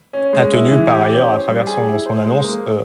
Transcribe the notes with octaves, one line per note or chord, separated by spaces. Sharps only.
C#4
G#3
E4
E3
G4
C#4
C5
G3
G#4
E4
C5
G#3
A#3